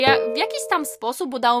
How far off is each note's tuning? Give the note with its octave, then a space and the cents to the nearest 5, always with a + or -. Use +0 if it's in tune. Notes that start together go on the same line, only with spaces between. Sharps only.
A4 +40 C5 +15 D#5 +0